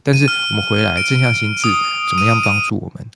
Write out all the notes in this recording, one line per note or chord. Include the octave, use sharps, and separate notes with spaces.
D#7
F6
D7
D#6
D#7
D#7